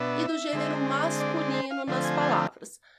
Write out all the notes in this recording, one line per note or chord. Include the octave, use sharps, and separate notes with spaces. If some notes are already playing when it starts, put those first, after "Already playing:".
Already playing: B2 B3 D4 E5
D3 G#3 C4
D5
D5
C5
F5
D3 F3 A3 C4
G#5
G#5